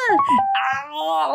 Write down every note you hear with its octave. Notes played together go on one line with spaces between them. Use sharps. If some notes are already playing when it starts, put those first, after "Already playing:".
G#5
C#6
B5
G5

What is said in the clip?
啊！